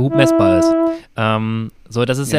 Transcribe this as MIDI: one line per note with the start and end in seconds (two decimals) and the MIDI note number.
0.06 0.93 64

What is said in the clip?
Whoop messbar ist. Ähm, so, das ist ja.